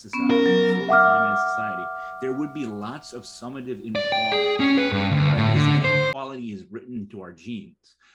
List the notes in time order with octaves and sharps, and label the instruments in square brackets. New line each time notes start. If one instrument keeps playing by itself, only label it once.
[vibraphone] B3 C#4
[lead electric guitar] A#4
[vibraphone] F#3
[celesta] E5 F#5 D6 F6
[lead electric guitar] D5
G5
G#4
C#4
B4
G2
D2
A2
D3
C5